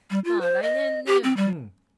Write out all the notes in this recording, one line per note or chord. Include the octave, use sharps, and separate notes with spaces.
G3
F4
C5
D#5
G4
C4
G3